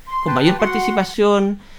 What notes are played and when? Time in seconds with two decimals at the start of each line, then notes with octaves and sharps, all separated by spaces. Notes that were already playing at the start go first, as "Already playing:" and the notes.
0.08 C6
0.27 B4 G5 A5
0.45 G4
0.59 F#4 F#5 C6